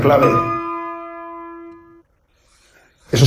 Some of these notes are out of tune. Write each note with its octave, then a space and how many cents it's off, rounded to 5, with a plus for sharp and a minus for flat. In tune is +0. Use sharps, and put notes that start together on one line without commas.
E4 +35 D#6 -35